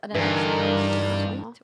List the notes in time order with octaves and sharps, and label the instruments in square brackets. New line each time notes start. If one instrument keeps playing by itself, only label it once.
[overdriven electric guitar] G2 [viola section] D3 D#4 A#4 [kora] E3